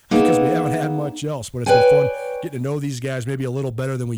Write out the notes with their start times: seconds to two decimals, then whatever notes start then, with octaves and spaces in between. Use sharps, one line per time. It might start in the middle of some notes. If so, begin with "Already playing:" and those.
0.11 A#3 B3 D#4 G#4 E5
1.66 B4 C#5 D5 G5 G#5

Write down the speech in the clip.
because we haven't had much else. But it's been fun getting to know these guys maybe a little better than we